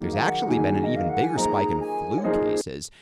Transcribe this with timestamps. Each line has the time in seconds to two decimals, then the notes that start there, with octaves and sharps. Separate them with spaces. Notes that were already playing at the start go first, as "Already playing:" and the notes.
Already playing: D#3 F#3 A#3 D#4 G#4
0.13 F5
0.19 F#5
0.48 D#3 F#3 A#3 D#4 G#4 G#5
0.84 D#5
0.96 F5
1.09 F#5
1.23 G#5
1.36 F3 A#3 D#4 G#4 C5 A#5
1.80 G#5
2.18 C#5
2.24 F3 A#3 D#4 G#4 C5 D#5